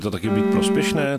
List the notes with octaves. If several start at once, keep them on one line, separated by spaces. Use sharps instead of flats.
G3 A3